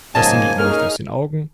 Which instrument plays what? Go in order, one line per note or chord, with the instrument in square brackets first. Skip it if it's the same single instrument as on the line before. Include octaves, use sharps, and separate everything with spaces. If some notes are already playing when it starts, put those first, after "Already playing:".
[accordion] G#2 A#3 G#5 [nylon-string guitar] C#3 F3 G#4 [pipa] D#5 A5
[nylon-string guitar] A#3 A#4 [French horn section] C#4 D#4 G#4 [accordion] F6